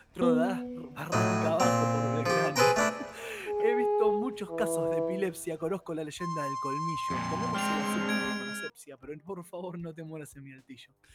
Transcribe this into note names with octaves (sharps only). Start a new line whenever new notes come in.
B3
A2 F#3 D#4
A#2 C4
F3 G4
G#4 A4 B4 C5 G5 A#5
A3 D4 E4
G#4
E3
C6
F2 A#2
G#3 C4 D4 F6 F7
G#6 D7